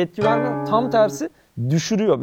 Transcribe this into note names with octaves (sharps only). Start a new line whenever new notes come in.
C#3 C#4 D4